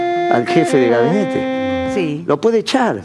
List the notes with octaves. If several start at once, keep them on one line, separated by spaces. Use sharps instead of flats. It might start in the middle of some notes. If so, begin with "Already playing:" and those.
Already playing: F4
F4
C4
A#3
C4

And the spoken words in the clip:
al jefe de gabinete. Sí. Lo puede echar.